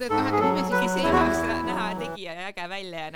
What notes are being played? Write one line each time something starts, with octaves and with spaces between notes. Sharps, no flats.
G#2 A4
G#4
F#3 A4
F#3 B4
E2 E4
F#4
E4
E2
F#3
E3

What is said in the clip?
et noh, et mis me siis kes ei tahaks näha tegija ja äge välja ja